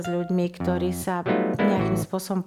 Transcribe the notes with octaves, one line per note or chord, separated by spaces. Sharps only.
F5
F2
F#3 G3 A3 B3 D#4 F4
G#3 A#3 B3 D4 E4 A4
A1 E3 F#4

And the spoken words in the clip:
s ľuďmi, ktorí sa nejakým spôsobom